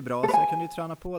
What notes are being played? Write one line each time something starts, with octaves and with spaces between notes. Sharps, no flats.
A4
B4
G#5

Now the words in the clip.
bra så jag kunde ju träna på